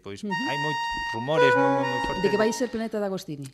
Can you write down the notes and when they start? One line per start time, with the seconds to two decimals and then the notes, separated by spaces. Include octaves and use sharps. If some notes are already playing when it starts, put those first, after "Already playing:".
0.31 A#5
1.36 B4
1.55 C#4
1.83 A#5